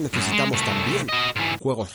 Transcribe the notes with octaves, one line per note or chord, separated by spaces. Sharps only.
F#2
G#3
C2 A3
F#4 D#5
G#2 E3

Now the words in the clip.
necesitamos también juegos